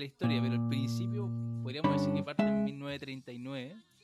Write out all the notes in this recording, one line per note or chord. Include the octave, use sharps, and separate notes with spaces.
A#2
G2 D3 C#4 D4 B5
G#3 E5